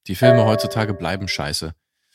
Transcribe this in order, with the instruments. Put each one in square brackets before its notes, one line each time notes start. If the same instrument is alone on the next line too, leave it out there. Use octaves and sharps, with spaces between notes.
[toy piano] G4 D5 E5